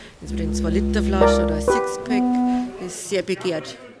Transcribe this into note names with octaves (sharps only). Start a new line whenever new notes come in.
C#2
A#4 D5
G4 B4
B3